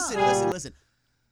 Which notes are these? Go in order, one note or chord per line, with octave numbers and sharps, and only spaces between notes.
A#2 G3 G#4